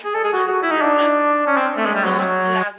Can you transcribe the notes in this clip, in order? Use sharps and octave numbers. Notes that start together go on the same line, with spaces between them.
G#4
A4
G#4
F#4
F#4
E4
D#4
D4
C#4
C4
A3
G#3
G3
F#3
F#3